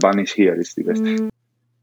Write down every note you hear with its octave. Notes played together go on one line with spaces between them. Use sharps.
A3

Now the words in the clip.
Bam ist hier, ist die beste.